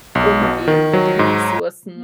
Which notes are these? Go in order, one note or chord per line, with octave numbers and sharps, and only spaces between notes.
B1
B2
D#3
F#3
G#2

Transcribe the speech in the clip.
Umgehen mit den Ressourcen.